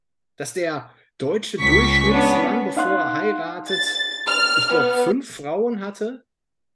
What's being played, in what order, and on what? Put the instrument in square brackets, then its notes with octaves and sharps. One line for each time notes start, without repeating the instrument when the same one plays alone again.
[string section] C#2 C#6 B6
B3 C#4 D4
[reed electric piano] D#4 F5 F#5 C6 F#6
[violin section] A6
F6
B3